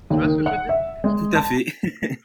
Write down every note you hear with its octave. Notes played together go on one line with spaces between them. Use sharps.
D#2
D#3
F#5
E5
G#3
A5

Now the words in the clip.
Tu vois ce que je veux dire? Tout à fait.